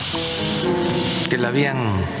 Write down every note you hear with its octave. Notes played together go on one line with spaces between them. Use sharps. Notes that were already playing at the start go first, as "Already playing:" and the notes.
E3 E4
D#3 G#3
E3
F3 C4
F#3
B2
F#3
E4
G#3